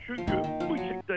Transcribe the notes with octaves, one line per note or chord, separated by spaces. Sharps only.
F3
D#3 A#3
D#3
F3
F#3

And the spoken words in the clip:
Çünkü bıçıkta